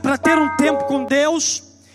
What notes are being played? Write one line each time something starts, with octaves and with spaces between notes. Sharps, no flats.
E5 A#5 D#6 G6 C7
G#4 C#5 G#5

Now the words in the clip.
para ter um tempo com Deus.